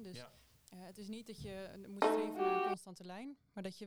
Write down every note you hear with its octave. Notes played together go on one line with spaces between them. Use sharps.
A3 D#4
F#4 G4